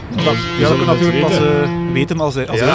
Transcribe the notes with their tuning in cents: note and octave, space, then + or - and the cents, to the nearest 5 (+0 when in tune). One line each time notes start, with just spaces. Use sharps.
F3 -35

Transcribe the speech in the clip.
we- Dat, we ja, dat zullen kunnen we natuurlijk pas weten. eh, weten als hij, als hij Ja.